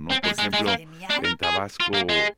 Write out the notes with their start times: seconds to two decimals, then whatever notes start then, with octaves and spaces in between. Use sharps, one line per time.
0.11 C4
0.25 G#3
0.39 G#3
0.54 G#3
0.68 A#3
1.10 D4
1.25 A#4
1.43 G#4
1.80 F4
1.94 A#3
2.09 G#3